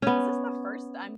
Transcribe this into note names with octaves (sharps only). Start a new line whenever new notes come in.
B3 C#4